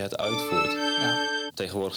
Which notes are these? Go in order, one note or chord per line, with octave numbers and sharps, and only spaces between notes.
D4 A4 D6
E6
G6